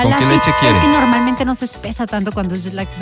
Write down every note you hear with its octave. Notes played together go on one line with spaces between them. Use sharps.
B4 D#5 A5 C6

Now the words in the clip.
¿Con qué sí, leche pero quiere? Es que normalmente no se espesa tanto cuando es deslactosa.